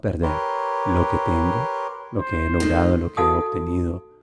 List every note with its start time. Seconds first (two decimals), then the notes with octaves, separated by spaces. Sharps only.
0.23 G4 A#4 B4 C#5 C6
2.16 C5
2.60 D#3 A3
3.17 F#4 A4 D#5 F5 A5 D#6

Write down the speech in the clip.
perder lo que tengo, lo que he logrado, lo que he obtenido,